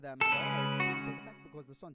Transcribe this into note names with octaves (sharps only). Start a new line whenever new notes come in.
A4
C#3 G#3 C#4 B4
F#4